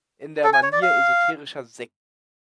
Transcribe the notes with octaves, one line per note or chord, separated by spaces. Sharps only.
A4
G#5
C#5
D5
F5